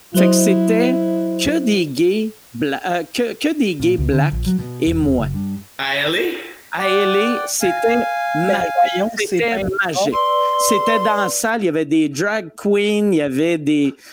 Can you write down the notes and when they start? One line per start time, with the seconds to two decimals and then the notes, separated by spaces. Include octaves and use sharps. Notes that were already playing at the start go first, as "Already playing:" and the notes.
0.14 F#3 E4 C5 D#5
3.80 A#2
3.98 C#2
4.12 D3
4.32 A#1
4.46 F#3
4.59 B2
4.87 E1
5.02 E1
5.18 F#1
5.34 G2
6.78 D5 F#5 G5
7.61 F5 G#5
10.12 B4 D5 C6 E6